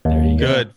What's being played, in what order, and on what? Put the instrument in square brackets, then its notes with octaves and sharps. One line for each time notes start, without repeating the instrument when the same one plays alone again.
[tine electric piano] D#2